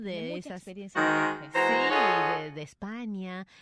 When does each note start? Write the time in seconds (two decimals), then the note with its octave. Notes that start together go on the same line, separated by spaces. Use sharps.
0.95 D#3 G#3 D#4 F#4 A#4 C5
1.54 E3 G#3 F#4 C5 A#5
1.91 F4 G#4 A4 C#5 D#5 F#5